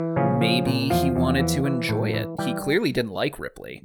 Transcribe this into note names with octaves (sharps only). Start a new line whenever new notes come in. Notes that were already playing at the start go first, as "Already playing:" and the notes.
Already playing: E3
C#3 F3 C#4
F3
A#2
E2 F3 F4
E2
E3
E3
A2
E3
E3 G3 G4